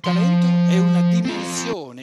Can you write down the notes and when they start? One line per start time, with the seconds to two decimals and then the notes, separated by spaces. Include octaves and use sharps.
0.04 F3 C6
1.25 C4 F4